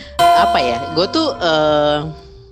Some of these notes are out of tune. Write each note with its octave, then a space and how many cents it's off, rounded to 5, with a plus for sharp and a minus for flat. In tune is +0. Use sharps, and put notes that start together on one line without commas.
F4 -15 B4 +20 C6 -40